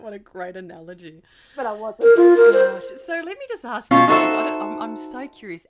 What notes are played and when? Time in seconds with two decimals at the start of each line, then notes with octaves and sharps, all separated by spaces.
2.02 A#4
2.17 F4
2.37 A#4
2.53 C5
3.91 B2 C#4 F4
4.08 D#4 F#4 A4 C5 E5